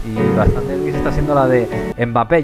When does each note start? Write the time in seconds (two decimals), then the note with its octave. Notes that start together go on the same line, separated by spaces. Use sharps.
0.16 F#2 C#3 F#3 B3 A4
0.41 G#4
0.68 F#4
0.94 D3 F#3 B3 D4
1.19 E4
1.46 F#4
1.65 G#4
1.71 D3 F#3 A3 A4